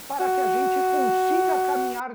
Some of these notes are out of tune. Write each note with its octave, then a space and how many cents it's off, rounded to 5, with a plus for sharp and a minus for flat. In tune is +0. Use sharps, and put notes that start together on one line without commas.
F#4 +10